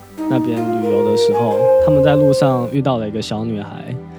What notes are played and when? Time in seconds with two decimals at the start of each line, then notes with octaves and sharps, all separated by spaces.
0.17 D#4
0.56 F4
0.82 A#4
1.33 G#5
1.50 C5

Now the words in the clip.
那边旅游的时候，他们在路上遇到了一个小女孩。